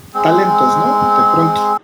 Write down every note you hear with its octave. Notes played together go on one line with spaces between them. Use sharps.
G#3 C4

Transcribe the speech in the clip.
talentos, ¿no? De pronto.